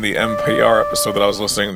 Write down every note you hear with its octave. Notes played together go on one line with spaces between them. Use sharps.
D5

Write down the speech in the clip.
the NPR episode that I was listening